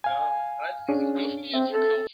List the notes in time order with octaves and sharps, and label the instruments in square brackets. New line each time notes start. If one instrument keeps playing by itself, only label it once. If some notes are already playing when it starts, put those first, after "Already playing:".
[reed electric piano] F5 G#5
C#4 D4 G#4
[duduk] C4 [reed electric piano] E5
[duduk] A4